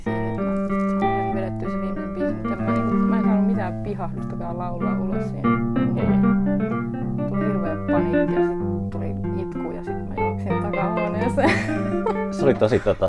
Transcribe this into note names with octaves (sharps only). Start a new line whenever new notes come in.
A2 A#4
G3
G3
A2 G4
A2
G3
G3 D#4
D4
A2
A#3
A2
A#3
G3
G3
A2
C2
A#2
C2
G3 A#3
C2 A3
A#2 A#3
C2 C4
A3
G3
A#3
C2
D4
A3
A#2 A#3
C4
C2
D4
G3
D#4
G2 D#4
D4
F3
D4
F3
F4
G2
G2
F3
F3 C4
G2 G4
G2 A4
F3 A#4
C5
F3
C5
G2
A#4
A2 G4
D#4
G3
D#4
F4
G3
A4
A2 F4